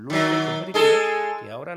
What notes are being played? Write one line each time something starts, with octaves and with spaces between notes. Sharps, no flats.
D#3 F#3
G#3 G#4 A4